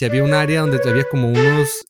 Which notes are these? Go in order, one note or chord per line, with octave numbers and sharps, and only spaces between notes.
D5
C#5
B4
C#5
B4
A4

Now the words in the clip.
y había un área donde había como unos